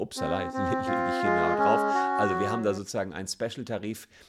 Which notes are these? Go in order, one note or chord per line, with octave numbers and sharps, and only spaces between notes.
C4
C4
F4
G#3
C#4
F#4
F#3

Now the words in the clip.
Upsala, jetzt lege ich genau drauf. Also wir haben da sozusagen einen Special-Tarif